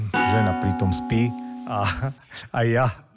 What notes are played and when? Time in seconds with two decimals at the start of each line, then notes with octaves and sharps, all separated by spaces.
0.14 B3 C#4 F#4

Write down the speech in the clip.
žena pritom spí a, a ja,